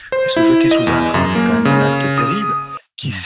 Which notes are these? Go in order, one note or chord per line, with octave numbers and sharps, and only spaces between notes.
C5
E4
D#5
E2
F#2
A#3
C#3
D#6